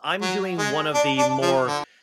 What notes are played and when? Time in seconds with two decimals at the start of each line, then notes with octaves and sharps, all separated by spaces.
0.22 F#3
0.58 G#3
0.94 D4
1.18 D4
1.42 F3
1.67 D3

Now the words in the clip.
I'm doing one of the more